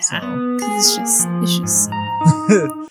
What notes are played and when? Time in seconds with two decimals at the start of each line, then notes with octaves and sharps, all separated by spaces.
0.22 B3
0.62 G#4
0.85 A#3
1.19 F3
1.63 G#2
1.92 A#5
2.21 D#4